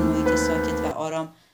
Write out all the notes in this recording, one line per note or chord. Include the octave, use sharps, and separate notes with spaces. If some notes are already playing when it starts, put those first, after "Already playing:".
Already playing: D#2 D#3 A3 C4
B4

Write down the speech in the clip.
محیط ساکت و آرام